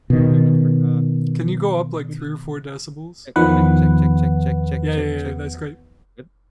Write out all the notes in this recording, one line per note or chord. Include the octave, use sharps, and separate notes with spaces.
B2 D#3
E2 D#3 F3 B3 B4 F#5